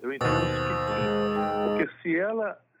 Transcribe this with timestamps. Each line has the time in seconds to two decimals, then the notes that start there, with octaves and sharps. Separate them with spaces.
0.21 D#2 B2 C5 D#6 E6 A6
0.88 G#2 D6 E6
1.36 G#2 G5